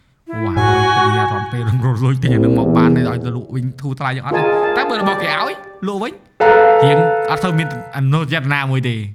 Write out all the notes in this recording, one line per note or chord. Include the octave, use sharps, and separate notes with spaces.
E4
A2 F#4 G#5
C2
E2
F4 G#4 A#4 D#5 G#5 A5
F5 A5
G4 D5
A4 B4 F5 A#5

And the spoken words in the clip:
អូអាបើតានីអារម្មណ៍ពេលរងរលុយទិញអានឹងមកបានឲ្យទៅលក់វិញធូរថ្លៃយ៉ាងអត់ទេតែបើរបស់គេឲ្យលក់វិញរៀងអត់ទៅមានអនុចេតនាមួយទេ